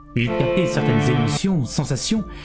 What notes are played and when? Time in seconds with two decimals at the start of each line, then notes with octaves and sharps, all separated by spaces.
0.27 F3 A3
0.76 D3 A3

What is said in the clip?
Ils captaient certaines émotions, sensations,